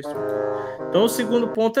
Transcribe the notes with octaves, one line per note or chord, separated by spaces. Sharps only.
D3
G#2 C3
C3 D#3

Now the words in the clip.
estrutura. Então, o segundo ponto